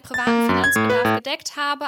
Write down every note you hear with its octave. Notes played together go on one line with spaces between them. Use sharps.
A6
A#3
F#2
G#6
A2
B4
A2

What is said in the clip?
privaten Finanzbedarf gedeckt habe.